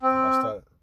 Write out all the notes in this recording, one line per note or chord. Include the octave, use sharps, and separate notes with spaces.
C4